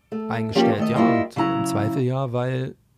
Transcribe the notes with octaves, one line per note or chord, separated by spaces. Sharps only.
A3
F3 G3 A#3 C#4 G4
D#3 A3 D#5
G3 A#3 E4 F4 D#5
C#3 F#3 E4 A#5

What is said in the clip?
eingestellt, ja. Und im Zweifel ja, weil